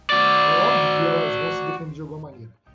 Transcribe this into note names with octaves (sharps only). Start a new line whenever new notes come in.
F#4 D5